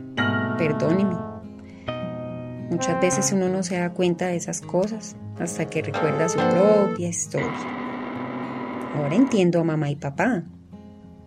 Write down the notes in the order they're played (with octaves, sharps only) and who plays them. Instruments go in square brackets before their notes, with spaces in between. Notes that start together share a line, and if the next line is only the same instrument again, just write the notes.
[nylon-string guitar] G#2 [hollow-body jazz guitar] B2 [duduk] A3 [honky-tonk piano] F6 A#6 F#7
[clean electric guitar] B2 D#4 D#5
[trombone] C4
[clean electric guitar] C#3
[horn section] G#2 C#3
[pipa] G3 A#3 C4 [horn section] G#3 [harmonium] A4
[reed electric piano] F3 A#3 B4 [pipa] C4 D4 F#5 [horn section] C5
[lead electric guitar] C#2 B2